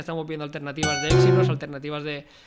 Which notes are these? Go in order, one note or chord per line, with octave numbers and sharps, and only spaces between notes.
F#5
C3 G3 F4 F#4 C5